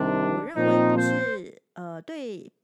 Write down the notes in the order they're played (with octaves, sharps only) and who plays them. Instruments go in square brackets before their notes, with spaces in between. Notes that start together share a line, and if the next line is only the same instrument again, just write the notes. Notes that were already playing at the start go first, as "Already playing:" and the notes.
Already playing: [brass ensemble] C2 C3 D#3 D4
A#2 F3 C4 D#4
C5